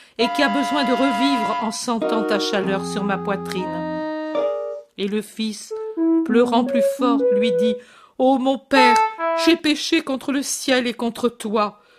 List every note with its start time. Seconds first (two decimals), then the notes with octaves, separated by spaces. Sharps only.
0.21 F5 B5
2.02 D#4 F#4 A#4
2.63 F2 G#4
3.58 D#4 A#5
4.35 G#4 A#4 D5
5.70 A4
5.97 E4
6.28 B3
6.67 C#5
6.99 C#4
7.19 B4
8.76 A4
9.19 E4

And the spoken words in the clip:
et qui a besoin de revivre en sentant ta chaleur sur ma poitrine. Et le fils, pleurant plus fort, lui dit. Ô mon père, j'ai péché contre le ciel et contre toi.